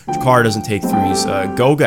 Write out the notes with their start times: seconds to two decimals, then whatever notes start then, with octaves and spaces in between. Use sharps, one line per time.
0.07 D2 D3 F3 G5
0.83 A1 G2 G3 C4
0.93 G5
1.01 A4
1.10 G4